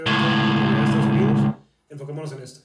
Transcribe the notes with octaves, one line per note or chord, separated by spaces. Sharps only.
C#2 A2